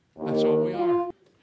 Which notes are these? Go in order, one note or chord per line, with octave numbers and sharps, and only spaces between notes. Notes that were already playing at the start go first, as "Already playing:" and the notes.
D#2
F4